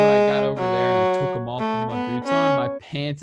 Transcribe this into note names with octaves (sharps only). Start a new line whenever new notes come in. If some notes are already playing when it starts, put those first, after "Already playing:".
Already playing: G#3
F#3
A3
B3
C#4